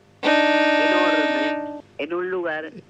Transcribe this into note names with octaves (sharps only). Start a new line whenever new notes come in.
D4 D#4